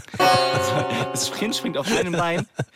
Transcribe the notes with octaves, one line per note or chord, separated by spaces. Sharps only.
C3 C#4 F#4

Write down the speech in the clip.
So, Das Kind springt auf einem Bein.